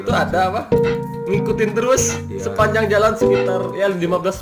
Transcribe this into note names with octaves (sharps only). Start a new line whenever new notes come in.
F#2 E3 G3 A#3
C#3 E3 G3 B3 A#4
C#3 E3 G3 B3
F#2 D3 A#3 A#4
F#2 D3 A#3
B2 A#3 D4 G4 B4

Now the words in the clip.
itu ada apa? Ngikutin terus Iya. sepanjang jalan sekitar ya 15